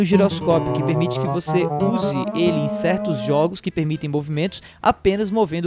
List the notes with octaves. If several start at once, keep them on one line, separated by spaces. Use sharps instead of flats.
F#3
F3
E3
D#3
B2 D3
B2
C3
B2
B2
C3
C#3
D#3
E3
D3
C#3 G3
F#3
G3 G#3
F#3
G#3
A3
G#3
A3